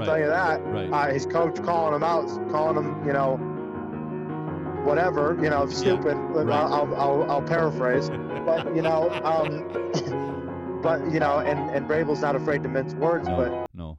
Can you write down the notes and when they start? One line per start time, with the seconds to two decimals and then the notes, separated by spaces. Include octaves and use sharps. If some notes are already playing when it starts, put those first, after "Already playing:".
Already playing: D#3
0.11 F#2 A#4 C#5
0.29 F#2 F#4 A#4
0.47 F#3 F#4 A#4
0.65 D#3 F#4
0.84 F#2
0.89 F4
1.02 F#2
1.14 F#4
1.20 F#3
1.38 F3 F#4 A#4
1.56 G#2
1.74 F3 G#4 B4
1.92 G#2
2.01 A#4
2.11 F3 F4 G#4
2.29 G#2
2.35 F#4
2.47 F3
2.60 F#4
2.65 G#2 F4
2.84 D#3 F4
3.02 D#2
3.20 D#2
3.39 F#3
3.56 D#3
3.74 D#2
3.93 D#2
4.11 F#3
4.29 D#3 F#4
4.47 F2
4.66 F2 F#4
4.76 G#4
4.84 F#3 F#4
5.02 D#3 F4 G#4
5.20 F2
5.38 F2 F#4
5.56 F#3
5.74 C#3 F#4
5.85 G#4
5.93 C#2 F#4
6.10 C#2 F4 G#4
6.29 F3
6.47 C#3 G#4 B4
6.65 C#2
6.72 F#4 A#4
6.84 C#2
6.96 G#4 B4
7.01 F3
7.20 D#3 B4 D#5
7.38 D#2
7.56 D#2 A#4 C#5
7.74 F#3
7.93 D#3 A#4 C#5
8.11 D#2
8.29 D#2 G#4 B4
8.47 F#3
8.66 F3 A#4 C#5
8.84 F#2
9.01 F3 B4 D#5
9.20 F#2
9.38 F3 A#4 C#5
9.56 F#2
9.74 F3 A#4 C#5
9.93 F#2
10.11 C#3 G#4 B4
10.29 F2
10.48 F2
10.66 F#3
10.83 C#3 C#5 F5
11.02 F2
11.20 F2 D#5 F#5
11.38 F#3
11.45 A#5
11.56 D#3 F5 G#5
11.75 D#2
11.93 D#2
12.11 F#3
12.29 D#3
12.48 D#2
12.65 D#2
12.84 F#3
13.02 F3 F5 G#5
13.20 F2
13.26 D#5 F#5
13.38 F3
13.51 B4 D#5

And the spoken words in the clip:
Right. tell you that. Right. uh, his coach calling him out, calling him, you know, whatever, you know, stupid. right. I'll, I'll, I'll, paraphrase, but you know, um, but you know, and and Vrabel's not afraid to mince words. no, But no.